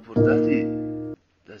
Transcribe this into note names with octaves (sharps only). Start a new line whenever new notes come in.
A#2 A#3 D#4